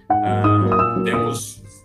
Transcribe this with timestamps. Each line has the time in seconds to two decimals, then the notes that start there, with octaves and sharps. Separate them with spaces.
0.09 G#2 F#5
0.27 F#3 A#3
0.44 G#2 D#6
0.61 F#3 A#3
0.72 D#6
0.79 A#2 E6
0.96 F#3 A#3
1.13 A#2 D#6